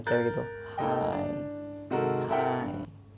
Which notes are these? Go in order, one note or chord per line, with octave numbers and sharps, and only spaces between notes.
A#4 F#6 G6 A6
A#3 D#4 A4 D#5 G5
D4
C3 D#3 G#3 F#4 A4 A#4
E4 A4 A#4 E5 F#5 G5
G2